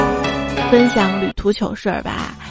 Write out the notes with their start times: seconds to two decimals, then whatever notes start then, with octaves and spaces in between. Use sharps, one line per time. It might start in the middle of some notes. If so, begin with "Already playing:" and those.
Already playing: C#3 G#3 B3 D5
0.24 E5
0.57 C#3 G#3 B3 G#5
0.79 F#5
1.01 E5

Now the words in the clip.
分享旅途糗事儿吧。